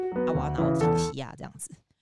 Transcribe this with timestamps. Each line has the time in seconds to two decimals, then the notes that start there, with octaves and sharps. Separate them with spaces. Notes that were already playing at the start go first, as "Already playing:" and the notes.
Already playing: F#4
0.12 F#3 B3
0.35 D2
0.58 C#3 E3
0.81 E2 A4